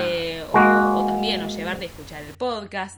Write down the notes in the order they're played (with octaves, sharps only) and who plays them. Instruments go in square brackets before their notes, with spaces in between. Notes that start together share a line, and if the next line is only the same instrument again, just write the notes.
[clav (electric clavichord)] G#3 A#3 F#4